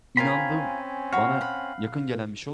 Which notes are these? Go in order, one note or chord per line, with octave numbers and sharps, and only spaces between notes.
C4 C#4 F4 A#4 F5 G#5 B5
F#4 F5 B5
F#5 B5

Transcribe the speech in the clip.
inandığım bana yakın gelen bir şey